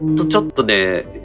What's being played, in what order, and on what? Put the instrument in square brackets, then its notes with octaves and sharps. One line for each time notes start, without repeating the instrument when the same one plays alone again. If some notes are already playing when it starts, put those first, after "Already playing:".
Already playing: [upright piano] D#3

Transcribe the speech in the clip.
とちょっとね